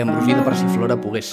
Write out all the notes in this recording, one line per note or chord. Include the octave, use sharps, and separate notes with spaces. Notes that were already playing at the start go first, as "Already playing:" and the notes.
D#3
B2
C#4
C4
F#3